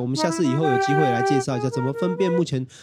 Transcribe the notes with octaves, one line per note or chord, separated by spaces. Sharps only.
D#4
E4
E4
G4
G#4
A#4
A#4
B4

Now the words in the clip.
我们下次以后有机会来介绍一下，怎么分辨目前